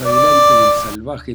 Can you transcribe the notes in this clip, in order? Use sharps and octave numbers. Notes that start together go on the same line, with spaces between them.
D5